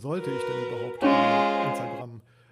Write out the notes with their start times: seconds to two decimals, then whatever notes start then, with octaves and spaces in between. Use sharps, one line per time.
0.18 F#4 A#4 B4
1.02 G#3 C#4 F4 G#4 C5